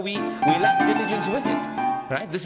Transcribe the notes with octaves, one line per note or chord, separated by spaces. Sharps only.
A3 D4 F4
G5
F3 G#5
G5
A3 D4 F4 F#5
A5
F3 G#5
A5
G#5
A3 D4 F4
B2 G5